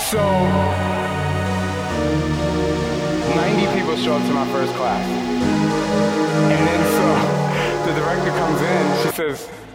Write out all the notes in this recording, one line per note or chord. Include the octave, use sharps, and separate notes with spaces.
F#2 D3 F#3 F#5 A#5
D#5 F#5
D#5 F#5
B4 D#5
D#2 D3 F3 A#3 D#4 A#4 D5
F#4 A#4
F#4
F4 G#4
B2 F#3 B3
F2 D#3 G#3 D#4 G#4 B4
A#4 D5
A#4 D5
D5 F5
B4 D#5
A#4 D5
D3 F#3 D4 G#4 B4
F4 G#4
F#4
F#4
A#4 D5